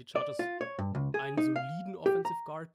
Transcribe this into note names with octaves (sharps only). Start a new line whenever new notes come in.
D5
F4
C#5
G2
C#2
G#4
D#4
F5
G4
A#5